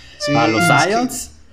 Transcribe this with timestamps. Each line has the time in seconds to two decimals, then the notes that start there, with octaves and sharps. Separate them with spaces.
0.22 D5
0.57 F5